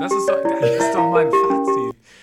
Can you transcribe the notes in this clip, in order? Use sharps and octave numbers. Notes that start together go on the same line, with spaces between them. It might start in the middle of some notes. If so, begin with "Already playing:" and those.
Already playing: C#4
G4
C#5 D5
E4 D5
A#4 D5
E4 E5
E4 F5
A#4
G4
C#4
G4